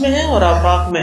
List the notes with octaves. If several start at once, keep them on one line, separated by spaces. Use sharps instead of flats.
D#2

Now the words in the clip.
میں ہے اور آفاق میں